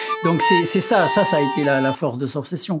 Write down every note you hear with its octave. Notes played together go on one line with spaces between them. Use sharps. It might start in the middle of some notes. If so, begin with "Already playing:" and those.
Already playing: A4
D6
C#6
A#5
G4 A#5
A4